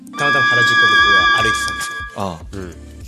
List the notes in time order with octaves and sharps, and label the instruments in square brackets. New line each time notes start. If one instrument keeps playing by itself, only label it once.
[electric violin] D6 G#6